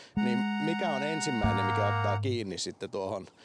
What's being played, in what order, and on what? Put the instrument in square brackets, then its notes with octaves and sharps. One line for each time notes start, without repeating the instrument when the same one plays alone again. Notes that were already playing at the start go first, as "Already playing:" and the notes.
[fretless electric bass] G#3 [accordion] F#5 A#5
[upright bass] G#2 [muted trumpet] A#3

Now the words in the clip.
niin mikä on ensimmäinen, mikä ottaa kiinni sitten tuohon